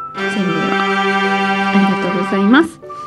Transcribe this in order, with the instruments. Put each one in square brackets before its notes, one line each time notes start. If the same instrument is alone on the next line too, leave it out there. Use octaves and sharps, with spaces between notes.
[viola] G3 G4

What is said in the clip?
せんべいは。ありがとうございます。